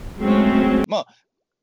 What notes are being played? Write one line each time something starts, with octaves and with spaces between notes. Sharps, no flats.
F#3 G#3 A3 C4 C#4